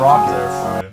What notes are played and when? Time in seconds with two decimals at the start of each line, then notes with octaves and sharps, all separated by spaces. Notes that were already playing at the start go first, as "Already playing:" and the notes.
Already playing: C#3 F#3
0.08 G#4
0.26 C#3 F#3
0.63 A2 F#3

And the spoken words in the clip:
Rockets. there for you.